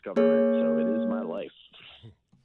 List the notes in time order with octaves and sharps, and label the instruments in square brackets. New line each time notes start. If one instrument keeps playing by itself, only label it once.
[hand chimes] A#3 G#4 C#5